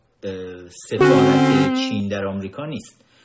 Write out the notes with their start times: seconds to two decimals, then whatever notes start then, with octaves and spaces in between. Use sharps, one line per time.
1.01 D3 C4 C#4 F#4